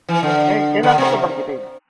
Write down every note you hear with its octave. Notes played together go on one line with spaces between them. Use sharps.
E3
D3
D3
C3